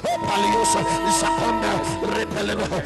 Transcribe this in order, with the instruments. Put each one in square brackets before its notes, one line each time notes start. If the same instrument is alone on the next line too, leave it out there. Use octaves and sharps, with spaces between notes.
[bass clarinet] E4 [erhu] A#5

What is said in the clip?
Palios, Sakonda, Repeleva,